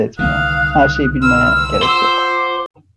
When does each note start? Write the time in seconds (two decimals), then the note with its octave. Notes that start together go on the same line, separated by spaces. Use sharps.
0.19 C2 D3 D#3 F5 D#6 F#6
1.22 B5 C6 E6 F6
1.83 F4 C5 F#5 D6